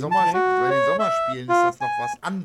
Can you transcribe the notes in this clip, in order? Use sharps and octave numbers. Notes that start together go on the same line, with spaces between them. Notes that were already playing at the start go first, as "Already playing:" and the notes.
A5
F#4
C#5
E5
F4
G#5